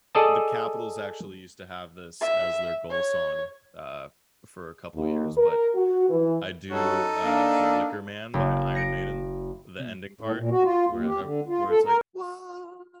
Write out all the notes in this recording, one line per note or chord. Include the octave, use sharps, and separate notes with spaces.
G#4 A4 D5 D#5 A5
E5
C#5
D#2
A#4
F#4
E3
F#2 C#4 D#4 F#4 A4
A#3 D4
F#1
A#6 C#7 D7
A2
A#2
F#4
F4
D#2
G4
D3
F4
A4
A#4